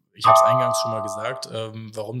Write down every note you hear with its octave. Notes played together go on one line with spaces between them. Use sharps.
E5 G5 A5 C6 D6 D#6